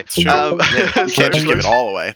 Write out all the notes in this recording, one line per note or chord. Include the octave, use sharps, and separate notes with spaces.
F2
F#4
F3
G#6
F#4
C#3
D#3
G1
A5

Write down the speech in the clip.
It's true. Um, Yeah, you can't just for give it all away.